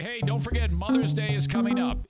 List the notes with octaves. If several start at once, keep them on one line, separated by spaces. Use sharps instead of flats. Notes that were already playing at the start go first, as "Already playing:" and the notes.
C#3
D2
C4
D3
C#3
A#3
B3
F#1